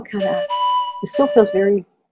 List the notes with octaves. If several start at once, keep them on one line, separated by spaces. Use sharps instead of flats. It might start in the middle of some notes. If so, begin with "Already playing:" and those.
D5
B5
D5